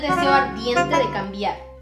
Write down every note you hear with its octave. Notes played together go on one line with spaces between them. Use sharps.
F#2 C#3 E3 G#3 F#4
F4
F#4
D3 G3 B3 F4
E4